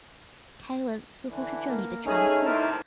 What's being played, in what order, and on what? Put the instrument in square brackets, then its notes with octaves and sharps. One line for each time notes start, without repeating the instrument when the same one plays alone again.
[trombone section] D3 E3
[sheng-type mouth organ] A#3
[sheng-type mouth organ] A3 D#4 F6 [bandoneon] C#4 [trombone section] G#4
[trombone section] D2 G2 C3 [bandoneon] E4 A#4 A5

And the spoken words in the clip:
凯文似乎是这里的常客，